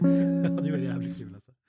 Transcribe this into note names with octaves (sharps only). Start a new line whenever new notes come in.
F3 C#4